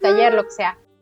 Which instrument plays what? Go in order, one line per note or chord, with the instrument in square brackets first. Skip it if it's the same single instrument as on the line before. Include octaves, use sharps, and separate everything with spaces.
[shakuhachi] G4
G#4
A#4